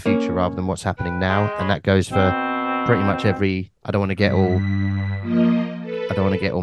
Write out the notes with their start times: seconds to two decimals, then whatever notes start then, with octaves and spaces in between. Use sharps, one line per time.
0.06 A#3 C#4
0.98 B4 G5
1.29 G#3 G#4 D#5 G5
1.59 C#5 B5 C6
2.12 B2 C4
4.15 G2 B6
5.21 F3 A#3 D#5
5.81 A4 B4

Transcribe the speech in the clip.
future rather than what's happening now, and that goes for pretty much every. I don't want to get all. I don't want to get all